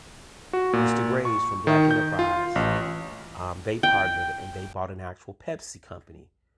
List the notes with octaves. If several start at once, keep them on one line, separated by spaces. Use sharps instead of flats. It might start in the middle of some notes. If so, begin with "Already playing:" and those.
F#4
A#2
C#6
D#3
G6
F4
A1
G5